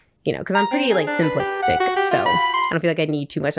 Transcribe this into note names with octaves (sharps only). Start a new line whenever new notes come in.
A#5
C4
G#4
D4
B4
G4
F#5
F#4
G4
F4
B5
C6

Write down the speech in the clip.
You know, because I'm pretty like simplistic, so I don't feel like I need too much.